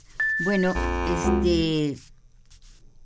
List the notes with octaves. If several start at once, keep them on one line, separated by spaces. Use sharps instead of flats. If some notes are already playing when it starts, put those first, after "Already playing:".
A6
A#1 F2
C#2 G#3 F4 F#4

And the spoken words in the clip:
bueno, este